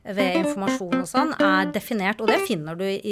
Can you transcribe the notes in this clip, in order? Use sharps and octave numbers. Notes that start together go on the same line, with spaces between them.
C4
E4
D4
C4
C4
C4
D4
A4
G4